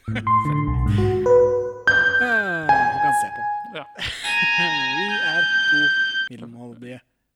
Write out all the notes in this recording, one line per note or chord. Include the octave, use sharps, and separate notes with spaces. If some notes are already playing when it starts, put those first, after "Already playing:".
A2
C6
D3
B1
G#2
F#4
B4
G6
G#5
G#5 A#5
G6